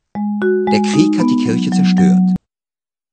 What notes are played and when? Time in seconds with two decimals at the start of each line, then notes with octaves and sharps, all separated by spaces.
0.15 G#3
0.42 F#4
0.68 G#3
0.94 D#4
1.20 B3
1.46 F#3
1.72 F#3
1.98 F#3